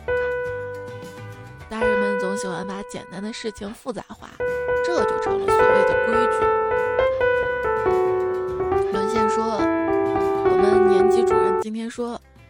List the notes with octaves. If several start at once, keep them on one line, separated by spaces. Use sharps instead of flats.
B4
B4
B4
B4
A4
G4
A4
B4
C5
B4
A4
A4
B4
C5
B4
B4
A4
F#4
F#4
G4
A4
A4
E4
G4
G4
F#4
G4
F#4
G4
F#4
A4